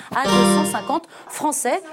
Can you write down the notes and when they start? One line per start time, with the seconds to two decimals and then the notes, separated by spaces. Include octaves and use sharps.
0.25 G3
0.28 A#4
0.32 F4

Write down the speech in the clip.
à 250 Français.